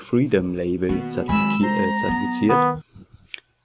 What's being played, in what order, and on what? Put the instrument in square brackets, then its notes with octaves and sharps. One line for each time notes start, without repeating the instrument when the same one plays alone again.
[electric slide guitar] B2 B3 F#4 [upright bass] D#3 A#3
[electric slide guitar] D#3 F#3 G#5 [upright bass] G#3 C4 [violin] B5 E6
[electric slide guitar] C5 [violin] A#5
[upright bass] F#3 [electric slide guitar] B3
[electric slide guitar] D#3 [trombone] B3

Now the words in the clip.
Freedom Label äh, zertifiziert.